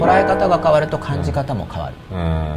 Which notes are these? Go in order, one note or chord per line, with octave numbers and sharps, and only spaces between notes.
F#2 D#4 A4 B4 G5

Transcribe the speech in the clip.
捉え方が変わると感じ方も変わる、うん。